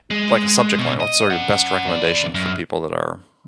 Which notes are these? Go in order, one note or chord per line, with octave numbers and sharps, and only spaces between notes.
G#3
B2
D#5
C#4 F#5
E2 D5
F#2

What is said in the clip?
like a subject line. What's sort of your best recommendation for people that are